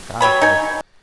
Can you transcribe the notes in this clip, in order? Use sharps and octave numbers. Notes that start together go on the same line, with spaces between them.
F#3 G3 C#5 B5
D#4 G#5